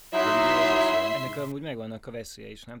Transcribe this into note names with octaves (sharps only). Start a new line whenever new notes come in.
F#3 D#4 E4 E5 C6